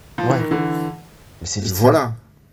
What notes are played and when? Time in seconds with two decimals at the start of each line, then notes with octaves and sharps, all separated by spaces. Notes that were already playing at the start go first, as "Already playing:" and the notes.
0.18 F3
0.30 E3
0.40 D#3
0.51 D3 E3